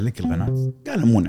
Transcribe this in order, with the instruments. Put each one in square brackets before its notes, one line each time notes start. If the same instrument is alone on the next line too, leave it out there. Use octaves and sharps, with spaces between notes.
[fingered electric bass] B3
E3
B2
C3